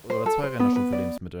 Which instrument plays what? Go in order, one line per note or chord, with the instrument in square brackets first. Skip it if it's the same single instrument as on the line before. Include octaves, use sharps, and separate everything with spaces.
[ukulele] C5
A4
C5
[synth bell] B3 [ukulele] B4
[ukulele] B4
D5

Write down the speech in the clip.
Zwei, oder zwei Renner schon für Lebensmittel.